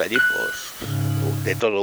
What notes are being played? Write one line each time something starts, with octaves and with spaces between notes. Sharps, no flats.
F#6
G#2 C#3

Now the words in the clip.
allí? Pues de todo